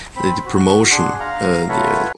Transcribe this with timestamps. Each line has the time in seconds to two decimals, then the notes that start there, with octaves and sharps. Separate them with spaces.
0.16 C4 B5
0.45 F#4
0.91 D4 G#4 F#5 C6
1.20 F5 A#5
1.69 F4 A4 B4 C#5 E5 F#5